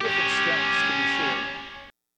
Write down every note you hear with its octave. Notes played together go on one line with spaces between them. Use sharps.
C#4 G4